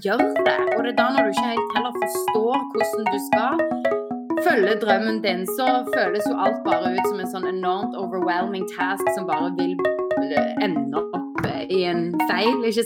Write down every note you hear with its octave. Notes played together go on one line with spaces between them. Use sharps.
C#4 D#5 F#5
F#4 E5
D#5 F#5
F#4
E5
D#5 F#5
C#4
A#3 E5 G#5
C#4 E5 G#5
A#3 G#5 B5
G#4 A#5 C#6
C#6
B3 G#5 B5
F#4
E5 G#5
F#4
G#5 B5
B3
C#4 G#5 B5
G#4
E5 G#5
G#4
F#5 A#5
C#4
B3 E5 G#5
E4
D#5
B3
C#5 E5
G#4
B3
E4
D#5
B3
D#5
G#4
A#3 C#5 E5
E4
A#3
G#4
C#4 D#5 F#5
G#4
D#5
G#4
D#5
C#4
B3 C#5 E5
E4
D#5 F#5
B3
F#5 A#5
G#4
B3
F#4
F#4
B3
A#3
E4
A#3
G#4
C#4 F#5 A#5
F#4
E5 G#5
F#4
F#5 A#5
C#4
C#4
F#4
D#5
F#4
D#5
C#4
A#3 D#5 F#5
C#4
A#3
G#4
C#4
E4
C#4
G#4
A#3
D#4
F#5 A#5
A#3
A#5 C#6
G#4